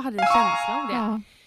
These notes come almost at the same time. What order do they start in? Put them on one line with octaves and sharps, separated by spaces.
F5 G#5 E6 C#6 A#5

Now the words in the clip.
hade en känsla av det. Ja,